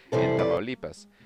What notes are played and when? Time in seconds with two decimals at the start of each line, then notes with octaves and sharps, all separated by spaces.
0.12 C3 E3 G3 A4 C5
0.39 B4 D5